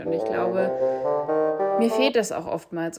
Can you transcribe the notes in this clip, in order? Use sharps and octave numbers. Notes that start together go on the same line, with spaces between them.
G2
A2
A#2
C3
C3
D3
D#3
G3
A3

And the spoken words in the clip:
Und ich glaube, mir fehlt das auch oftmals.